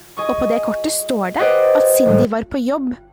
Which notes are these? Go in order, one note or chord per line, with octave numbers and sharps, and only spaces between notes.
G#4 D#5 C#6
G4 B4 C5 D5 D#5 F#5
A1 D2 A2 G3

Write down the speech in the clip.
og på det kortet står det at Cindy var på jobb